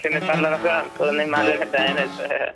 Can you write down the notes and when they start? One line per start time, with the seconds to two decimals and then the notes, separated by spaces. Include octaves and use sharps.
0.12 E3
0.21 F#3
0.33 E3
0.53 A2
1.36 G#2
1.78 G#2
1.87 F#2
1.98 F#2